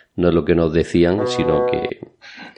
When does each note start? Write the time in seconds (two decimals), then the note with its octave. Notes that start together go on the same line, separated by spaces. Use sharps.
1.18 B2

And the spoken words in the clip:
no es lo que nos decían, sino que